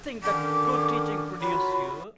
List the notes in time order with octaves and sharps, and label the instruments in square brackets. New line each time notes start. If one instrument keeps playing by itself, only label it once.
[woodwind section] D3 D#3 C#4 [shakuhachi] D6
[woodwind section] F#3 F4 F#4 [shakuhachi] B5